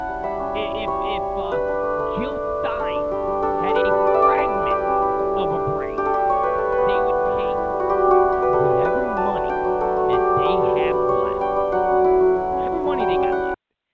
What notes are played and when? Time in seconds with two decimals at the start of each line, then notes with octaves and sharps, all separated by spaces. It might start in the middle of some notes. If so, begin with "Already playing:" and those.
Already playing: C#4 E4 F#5 A5
0.08 G3
0.23 G3 E5
0.39 C#4
0.56 E4
0.72 G3
0.87 G3 C#5
1.04 C#4
1.19 E4
1.36 G3
1.52 D4 B4
1.68 D4
1.83 A3
1.99 A3
2.15 D4
2.32 D4
2.47 A3
2.63 A3
2.79 D4 A4
2.95 D4
3.11 G3 G4
3.27 G3
3.42 D4 A4
3.59 D4
3.69 A4
3.75 G3 B4
3.91 G3
4.07 G3 D5
4.14 E5
4.22 C#4 D5
4.38 E4 D5
4.54 G3
4.70 G3 G4
4.87 C#4
5.02 E4
5.19 G3
5.34 D4
5.50 D4
5.66 A3
5.82 A3
5.98 D4 G4
6.06 A4
6.14 D4 G4
6.30 A3 C#5
6.43 A3 B4
6.58 G3 A4
6.72 B4
6.78 B3
6.95 E4
7.10 G3
7.25 G3
7.42 B3
7.58 E4
7.74 G3
7.80 F#4
7.89 G3 G4
8.05 C#4
8.11 F#4
8.22 E4
8.32 G4
8.37 G3 B4
8.53 G3 A4
8.70 C#4
8.85 E4 B4
9.01 G3
9.17 F#3 A5
9.34 A3
9.49 D4 G5
9.65 F#3
9.81 F#3 A4
9.97 A3
10.13 D4 G4
10.29 F#3
10.45 G3 A4
10.61 B3
10.76 D4
10.92 G3
11.09 G3 C#5
11.24 B3
11.40 D4 G5
11.56 G3
11.72 F#3 F#5
11.88 C#4
12.04 E4
12.21 F#3
12.36 F#3
12.52 C#4
12.68 E4
12.84 F#3
13.00 G3 G5
13.16 C#4
13.23 G5
13.32 E4 F#5